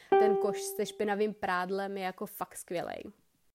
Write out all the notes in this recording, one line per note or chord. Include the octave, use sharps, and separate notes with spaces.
G4 G5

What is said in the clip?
ten koš se špinavým prádlem je jako fakt skvělej.